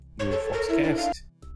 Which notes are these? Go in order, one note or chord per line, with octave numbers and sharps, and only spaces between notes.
C#5
A4
A#4
E4
D4
F5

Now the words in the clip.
do Foxcast